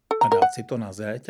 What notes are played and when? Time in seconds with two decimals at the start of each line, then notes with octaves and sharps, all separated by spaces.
0.11 A4
0.21 A#5
0.32 A#4
0.42 F#5